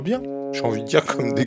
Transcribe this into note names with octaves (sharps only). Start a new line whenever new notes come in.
C#3
C#3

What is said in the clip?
bien j'ai envie de dire comme des